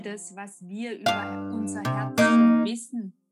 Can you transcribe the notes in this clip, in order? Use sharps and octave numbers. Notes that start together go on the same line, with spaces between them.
G2 F5
C3
A#3 D#4